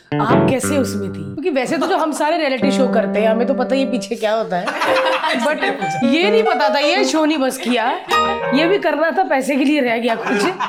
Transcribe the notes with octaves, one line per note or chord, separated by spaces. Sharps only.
D3
G2 C#3 E3 F#3 A3
G2
G3
C5
C#4
G5
C#4
G#3
F#5
D#5
D5
C4
D#2 A#4 D#5 A#5 D#6
E3 C5 C#5